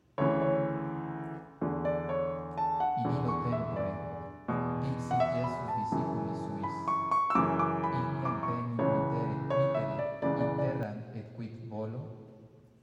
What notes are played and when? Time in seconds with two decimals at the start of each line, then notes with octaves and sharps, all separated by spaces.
0.18 D2 C#3 E3 C#5
0.41 C#5
1.62 E2 D3
1.85 D5
2.09 C#5
2.58 A5
2.80 F#5
3.05 E2 D3
3.28 C#6
3.52 E5
3.76 D5
4.48 E2 B2
5.11 F#5
5.20 E5
5.44 B5
5.68 A5
5.92 F#2 C#3 E3
6.63 B5
6.88 C#6
7.11 C#6
7.30 E6
7.35 F#2 C#3 E3 D6
7.59 D6
7.84 B5
8.25 D6
8.43 C#6
8.79 C#2 C#3 E3 C#5
9.50 C#5
9.74 E5
9.99 D5
10.22 C#2 C#3 E3 D5
10.40 D5
10.58 D5